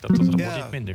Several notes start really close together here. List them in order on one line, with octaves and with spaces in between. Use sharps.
F#3 A#3 F3 C4